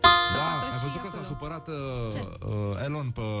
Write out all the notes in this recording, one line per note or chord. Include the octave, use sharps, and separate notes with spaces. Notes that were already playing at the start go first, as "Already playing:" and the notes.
F4 D#6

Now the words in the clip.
Să da, facă ai și văzut că acolo. s-a supărat uh, Ce? uh, Elon pe,